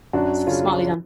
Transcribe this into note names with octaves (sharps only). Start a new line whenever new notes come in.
F#2 D4 F#4
C#3 C#4 F4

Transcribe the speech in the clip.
Smartly done.